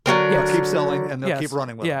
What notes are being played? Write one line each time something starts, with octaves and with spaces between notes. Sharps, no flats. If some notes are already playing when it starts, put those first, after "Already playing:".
D3 F#3 C4 A#4